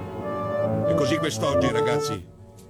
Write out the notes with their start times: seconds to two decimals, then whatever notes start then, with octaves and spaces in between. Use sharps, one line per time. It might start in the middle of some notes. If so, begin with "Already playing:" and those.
0.08 A2
0.23 A2 D5
0.38 A2
0.53 A2
0.68 E3
0.83 E3 D5
0.97 A2
1.12 E3
1.28 A2
1.42 F2 C#5
1.52 D5
1.57 D3
1.62 C#5
1.72 D3 A4
1.87 D3
2.02 D3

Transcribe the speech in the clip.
E così quest'oggi, ragazzi,